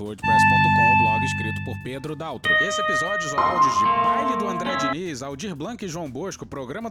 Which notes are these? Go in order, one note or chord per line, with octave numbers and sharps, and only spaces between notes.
G1 A5
D#5
C6
A3 A#3
C#4 E5